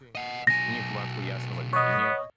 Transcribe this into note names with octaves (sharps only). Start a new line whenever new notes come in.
D#5 F#5
B1 G#5 A#6
B3 C#5 D#5